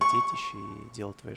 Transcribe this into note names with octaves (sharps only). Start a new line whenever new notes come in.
C#6